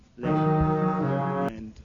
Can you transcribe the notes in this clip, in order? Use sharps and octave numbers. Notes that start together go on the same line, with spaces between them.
D#3 F#3
F#3
F#3
F#3
C#3 C#4
F#3